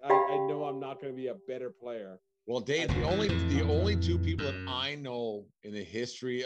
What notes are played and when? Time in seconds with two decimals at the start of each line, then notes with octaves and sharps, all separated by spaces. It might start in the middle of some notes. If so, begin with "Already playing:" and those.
0.10 G4 D5 F5 G5 B5
2.88 F1 D2 C3
3.07 F#2 E3
3.29 F2 A2 E3
4.38 F#2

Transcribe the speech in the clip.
I, I know I'm not gonna be a better player. Well, Dave, the the only the only two people that I know in the history